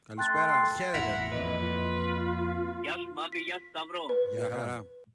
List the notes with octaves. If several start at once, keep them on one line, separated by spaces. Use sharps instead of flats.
A3 G5 C6 F#6 A6
A1 E2 E4 A#4 F#5 B5
F2 A#2 B4 D#5
F4
B6
B4